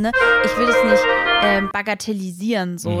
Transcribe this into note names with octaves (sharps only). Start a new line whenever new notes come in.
C5
A#2 A#3 D#4 A#4
C5
D#5
A#4
C5
C5
A#4
G4
F4
G4